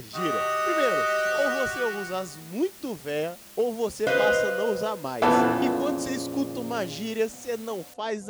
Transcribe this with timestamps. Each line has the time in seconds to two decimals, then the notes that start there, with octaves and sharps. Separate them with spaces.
0.15 F#4 G4 D#5
4.07 B4 C5 D#5 F5
5.22 F2 A#2 C#3 E3 B3 A4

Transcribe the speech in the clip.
gíria. Primeiro, ou você usa as muito véia, ou você passa a não usar mais. E quando você escuta uma gíria, você não faz